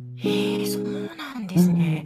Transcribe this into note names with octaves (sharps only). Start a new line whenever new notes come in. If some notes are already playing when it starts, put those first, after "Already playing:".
Already playing: B2
G3 C4 D#4 G#4